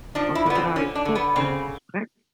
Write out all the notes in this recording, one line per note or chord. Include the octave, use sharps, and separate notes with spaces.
F3 D4
E4
D3 B3
C4
D3 C#4
D4
D3
B3
C#3 C4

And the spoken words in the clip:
Want zodra je stopt met het gesprek,